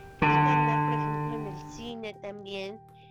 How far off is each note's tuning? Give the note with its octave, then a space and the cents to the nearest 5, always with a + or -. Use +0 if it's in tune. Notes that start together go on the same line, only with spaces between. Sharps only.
D3 +20